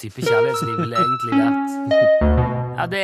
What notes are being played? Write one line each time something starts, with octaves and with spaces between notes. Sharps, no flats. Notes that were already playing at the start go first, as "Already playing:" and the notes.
A#4
E6
E6
C#4
D#5
D2
B2